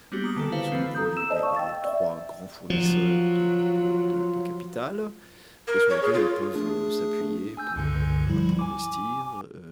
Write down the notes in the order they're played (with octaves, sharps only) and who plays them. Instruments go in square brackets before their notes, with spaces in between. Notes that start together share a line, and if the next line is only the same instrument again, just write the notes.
[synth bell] G3 A#3 B3 D4 F#4 G4
A#5 D6 D#6
D3 D#3 A4
E4 F#4 B4 C5 F5
E3 A3 C4
[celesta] A4 A#5 D#6 G6
E6 E7
C5 D5 D#5 A5
F5 C#6
G5 E6 A6
D5 E5
[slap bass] F3 [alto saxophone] F#3 [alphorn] F4
[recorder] A#4
C#5
G#4
F4
[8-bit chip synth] A3 D4 G#4
G#5 E6 G6
C#2 G2 D3
F3 G3 E4
G#5 D6